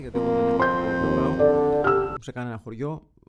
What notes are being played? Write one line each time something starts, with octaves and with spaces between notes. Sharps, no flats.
F2 A#3
C4 C6 G6
D#2
D3 A4 D5
G4 E6 F6